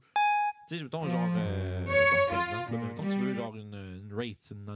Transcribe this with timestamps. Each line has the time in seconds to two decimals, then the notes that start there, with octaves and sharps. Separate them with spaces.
0.16 G#5
1.02 F3
1.42 F#2
1.91 C#5
2.32 F4
2.70 A#2
3.01 G3